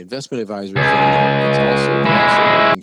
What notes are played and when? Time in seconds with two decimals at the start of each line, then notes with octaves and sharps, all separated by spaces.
0.76 C#2
2.05 G#3 E4